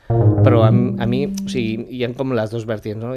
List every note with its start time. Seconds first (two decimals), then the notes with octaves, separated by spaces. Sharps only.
0.10 A#2
0.21 G#2
0.38 G#2
0.55 A#2
0.71 G3